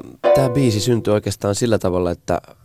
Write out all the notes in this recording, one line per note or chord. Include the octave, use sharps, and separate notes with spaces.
F4 B4 D5 E5 F#5